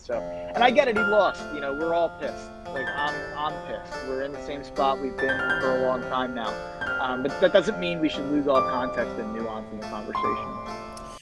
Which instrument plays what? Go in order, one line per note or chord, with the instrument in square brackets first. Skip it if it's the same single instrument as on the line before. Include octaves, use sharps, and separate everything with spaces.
[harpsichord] F2
D3 G3 F4
[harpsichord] F3 [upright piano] F6
[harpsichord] A3 F4
F3
A3 F4
F3
[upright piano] A6
G6
A6
[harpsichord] D4 A4
F3
D4 A4
C3
G3 C4 G4
[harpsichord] C3 [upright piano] A6
[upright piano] G6
F6
G6
[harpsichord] G3 C4 G4
C3
F3 D4 A4
[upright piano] G6
[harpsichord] C3 [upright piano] F6
[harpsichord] F3 D4 A4
F2
C3 G3
[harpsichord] F2 [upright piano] D6
[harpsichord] C3 G3
A2
A3 F4 A4
[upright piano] C6
[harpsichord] A2 [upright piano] D6
[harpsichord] A3 F4 A4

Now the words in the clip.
So, and I get it. He lost. You know, we're all pissed. Like, I'm, I'm pissed. We're in the same spot we've been for a long time now. Um, but that doesn't mean we should lose all context and nuance in the conversation.